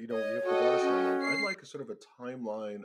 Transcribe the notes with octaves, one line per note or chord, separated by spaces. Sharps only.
C#5 D#5
F#4 A4 D#5 G5
C#4
C7